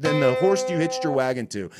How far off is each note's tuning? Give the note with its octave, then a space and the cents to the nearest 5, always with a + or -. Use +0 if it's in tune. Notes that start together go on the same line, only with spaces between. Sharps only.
C4 -30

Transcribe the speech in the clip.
than the horse you hitched your wagon to.